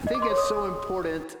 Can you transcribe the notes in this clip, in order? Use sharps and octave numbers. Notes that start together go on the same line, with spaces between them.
D#5
D6
C6
C#5
D#6